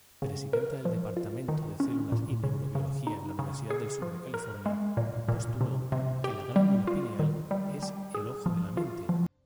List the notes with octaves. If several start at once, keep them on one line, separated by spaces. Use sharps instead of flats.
C#3
A#4
F3
F4
D#3
C#4
A#2
C#3
C#3
D#4
C#3
G#4
F3
A#4
G#3
A#2
A#2
C3
C3
G4
G3
F4
D#3
G3
G3
G#4
F3
F4
F3